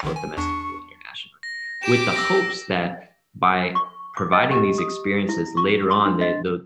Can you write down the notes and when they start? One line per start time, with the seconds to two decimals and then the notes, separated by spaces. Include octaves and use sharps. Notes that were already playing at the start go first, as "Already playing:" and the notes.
0.03 A#1 D3 D#3
0.16 G#5
0.37 E2 D4 C#6
1.43 A#6
1.83 G4 D6 E7
2.16 E6 A#6
3.75 C#6
4.17 D6
4.33 D#5
4.51 G4
4.78 D#6
5.29 E4
5.57 C#6
5.90 C6
6.06 D4
6.21 D#5